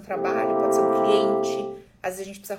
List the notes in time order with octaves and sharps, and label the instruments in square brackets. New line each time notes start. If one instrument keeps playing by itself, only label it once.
[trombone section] C3 A3 A#3 E4 G4